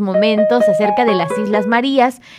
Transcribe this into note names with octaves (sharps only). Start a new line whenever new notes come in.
D#5
D#5
D#5
G#5
C#5
B4
B4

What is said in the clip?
momentos acerca de las Islas Marías,